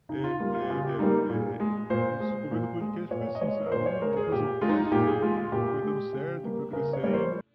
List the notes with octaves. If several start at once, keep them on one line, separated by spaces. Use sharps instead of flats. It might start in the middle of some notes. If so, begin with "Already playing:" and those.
C#3 D#4
F4
G3 A#3 F4
F4
G4
C#3 F4
G4
G3 A#3 D#4
A#2
G#3
A#2 C5
G#3
A#2
G#3
A#2 C#5
D#5
G#3 C#5
A#4
A#2 C5
C#5
G#3 A#4
G#4
A#2 G4
G#3 F4
D#4
D#4
A#2 G4
G#4
G#3 F4
F4
A#2 G4
G#3
C#3
G3 A#3
C#3 A#4
C#5
G3 A#3 C#5
C5